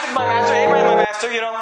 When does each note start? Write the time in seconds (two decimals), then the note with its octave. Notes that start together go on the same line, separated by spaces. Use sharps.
0.18 G#2 A#4
0.42 G#3
0.66 F3 G#4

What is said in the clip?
my master, Abraham my master, you know.